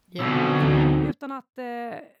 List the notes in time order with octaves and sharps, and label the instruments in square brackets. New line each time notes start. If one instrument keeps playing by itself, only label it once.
[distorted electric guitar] B1 B2 [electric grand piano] F2 C4 E6 [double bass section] D3
[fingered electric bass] D1 E3 C#4 [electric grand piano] C4 D#4 F#4